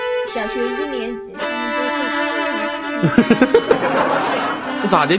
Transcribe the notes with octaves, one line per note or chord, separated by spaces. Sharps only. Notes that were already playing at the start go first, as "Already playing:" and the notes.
Already playing: A4 B4
G4 A4
D4 E4
D4 E4
C#4 D#4
C#4
C4 D4
C#4 D#4
C4 D4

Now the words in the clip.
小学一年级他们就会痛一阵。那 咋的？